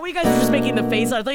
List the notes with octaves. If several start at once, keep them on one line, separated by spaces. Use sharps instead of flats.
B2 A3 A#3 D4 F#4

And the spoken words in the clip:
what you guys were just making the face? I thought